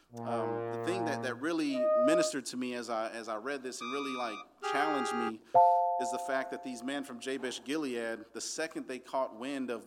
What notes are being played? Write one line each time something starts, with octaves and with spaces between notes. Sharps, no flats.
A#2
D#5
D6 D#6
G4 G#4 F6
C5 F5 A5